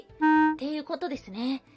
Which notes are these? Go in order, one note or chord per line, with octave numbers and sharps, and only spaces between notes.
D#4